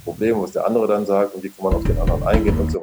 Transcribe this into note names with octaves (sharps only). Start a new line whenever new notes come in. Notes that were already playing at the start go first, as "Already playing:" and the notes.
E4
D1
D3
E4
D#2